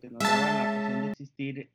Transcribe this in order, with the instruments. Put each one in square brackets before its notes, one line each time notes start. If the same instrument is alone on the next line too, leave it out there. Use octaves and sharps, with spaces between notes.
[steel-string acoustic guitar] G#3 C#4 F4 [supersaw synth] E5 A5